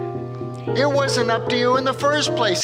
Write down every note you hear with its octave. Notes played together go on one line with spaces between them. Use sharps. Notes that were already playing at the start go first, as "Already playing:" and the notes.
Already playing: B2 F4 G4
B2
B2
B2 G#4 A#4
B2
A4 B4
B2
B2 A4 B4
B2
B2
B2 D#4 F4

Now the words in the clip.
It wasn't up to you in the first place.